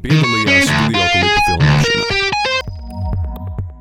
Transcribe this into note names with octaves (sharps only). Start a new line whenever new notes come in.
D#3
C#5
C#4
D2
F4
G#4
G#5
D2
A#4
G4
G#5
C5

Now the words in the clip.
piedalījās video klipu filmēšanā. Piękna.